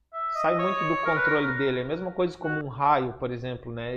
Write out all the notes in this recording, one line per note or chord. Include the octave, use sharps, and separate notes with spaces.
E5
D#5
C#5
A#4
B4
A#4
F#4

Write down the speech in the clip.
sai muito do controle dele. É a mesma coisa como um raio, por exemplo, né?